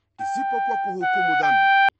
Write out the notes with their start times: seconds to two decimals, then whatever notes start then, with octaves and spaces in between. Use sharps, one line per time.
0.20 G5
1.02 F#5
1.43 G5